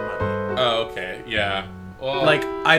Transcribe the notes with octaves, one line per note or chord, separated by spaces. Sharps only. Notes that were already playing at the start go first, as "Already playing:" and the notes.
Already playing: F#4 A4 B4 C5 D#5
G2 A4 C5
F#4 A4
F#2
F#4
E4 G4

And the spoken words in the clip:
money. Oh, okay. Yeah. Well, Like I